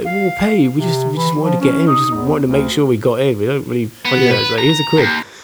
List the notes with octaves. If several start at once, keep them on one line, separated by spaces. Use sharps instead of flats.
F5
C3
E3
F3
C#4
D#4
E2
D2
B3
B4
A#5
D#2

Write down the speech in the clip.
like, "Well, we'll pay you. We just we just wanted to get in. We just wanted to make sure we got in. We don't really fucking Yeah. know." It's like, "Here's a quid,"